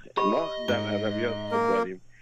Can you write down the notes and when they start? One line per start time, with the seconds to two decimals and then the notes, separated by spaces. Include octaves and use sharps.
0.17 G4 D#5 B5
0.68 G#2 G7
1.51 A#3 A#4